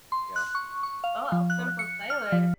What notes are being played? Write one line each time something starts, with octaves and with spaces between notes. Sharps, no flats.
C6
F#6
C#6
C#6
F5
F3
F#6
C#7
F6
F3